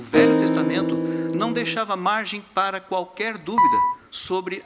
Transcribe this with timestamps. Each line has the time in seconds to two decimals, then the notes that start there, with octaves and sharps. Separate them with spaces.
0.14 E3 C4 D#4 A#4
3.58 B5